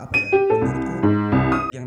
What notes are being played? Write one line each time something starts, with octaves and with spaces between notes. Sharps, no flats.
D#7
G4
A4
C2
G#2
C2
D#6